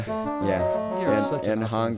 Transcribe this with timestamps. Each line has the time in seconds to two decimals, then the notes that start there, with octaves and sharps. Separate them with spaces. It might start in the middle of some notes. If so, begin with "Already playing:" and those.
Already playing: D5
0.08 A3
0.25 D4
0.41 F3
0.51 E5
0.57 F#3 D#5
0.74 A3
0.90 F#3
1.07 C#4
1.22 F#3